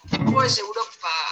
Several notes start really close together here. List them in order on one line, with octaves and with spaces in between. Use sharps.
C#3 A2 A#3